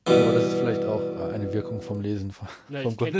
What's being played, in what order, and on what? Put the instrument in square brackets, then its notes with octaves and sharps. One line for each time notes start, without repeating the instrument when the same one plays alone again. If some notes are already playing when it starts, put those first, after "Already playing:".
[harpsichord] G2 B2 E3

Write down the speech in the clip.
Aber das ist vielleicht auch äh, eine Wirkung vom Lesen von, Na, vom ich kenne